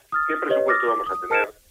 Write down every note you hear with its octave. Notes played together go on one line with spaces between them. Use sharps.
D#6 F6 A6
G4 B4 C#5 D#5
D6 D#6 F6 A6 A#6
D6
D#6
A#4 A5 F6 C#7 D7 E7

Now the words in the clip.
qué presupuesto vamos a tener,